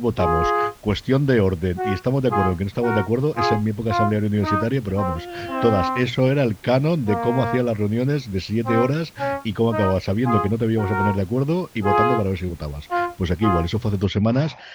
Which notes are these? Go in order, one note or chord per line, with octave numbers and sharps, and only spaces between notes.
F4 G#4
F#4
F4 G#4
F#4 A#4
F4 G#4
F4
D#4
C4
C4
A#3
C4
C#4
D#4
F4 G#4
F#4 A#4
F4 G#4
F4
F4 G#4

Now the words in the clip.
votamos. Cuestión de orden. Y estamos de acuerdo que no estamos de acuerdo. Esa es mi época asamblearia universitaria, pero vamos, todas. Eso era el canon de cómo hacía las reuniones de siete horas y cómo acababa sabiendo que no te íbamos a poner de acuerdo y votando para ver si votabas. Pues aquí igual, eso fue hace dos semanas